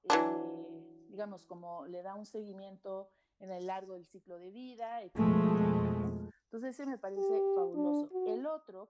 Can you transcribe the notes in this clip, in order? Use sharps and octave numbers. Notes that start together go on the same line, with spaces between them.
E3 F#3 D4
F2 B2 F3 G#3 A3
G4
D4
F#4